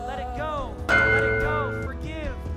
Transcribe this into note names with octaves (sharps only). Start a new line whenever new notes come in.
A2 F6 F#6 C7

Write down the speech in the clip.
let it go, let it go. Forgive,